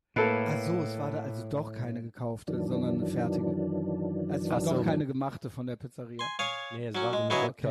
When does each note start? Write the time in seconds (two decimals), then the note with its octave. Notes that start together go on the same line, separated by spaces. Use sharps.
0.16 A2 A#3 A4 B4
2.48 F#2 D#3 E3 F#3 D4
6.19 G#5 C6
6.39 C#5 F5 G#5 D#6
6.95 F#3 C#4
7.13 G#3
7.30 F#3 B3 E4 G#4 C#5 D#5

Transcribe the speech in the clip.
Ach so, es war da also doch keine gekaufte, sondern eine fertige. Also es war Ach so. doch keine gemachte von der Pizzeria. Nee, es war so eine Ah, Dr.